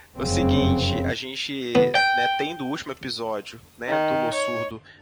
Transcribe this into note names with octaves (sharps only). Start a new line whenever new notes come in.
F1 F#2 C#3 C4
B3
G5
D#3
C#5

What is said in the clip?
o seguinte, a gente né, tem do último episódio né, do Lo Surdo